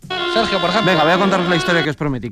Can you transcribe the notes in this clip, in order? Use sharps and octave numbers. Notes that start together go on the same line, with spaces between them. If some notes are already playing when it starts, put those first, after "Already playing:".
F#4
F4
C#4
A#3
C#4
F4
F#4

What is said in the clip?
Sergio, por ejemplo. Venga, voy a contaros la historia que os prometí.